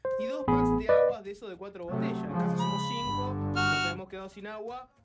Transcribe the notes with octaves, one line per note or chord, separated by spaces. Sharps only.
C5
A1 B3 G#4 B5
B4 D5 D#5
C3 F#3 A3
C#3 F3 G#3
B5
G1 G2 D3
F#4 F6